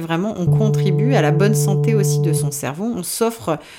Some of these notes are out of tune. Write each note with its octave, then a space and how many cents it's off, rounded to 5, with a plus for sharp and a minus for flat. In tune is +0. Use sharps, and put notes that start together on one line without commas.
D3 -10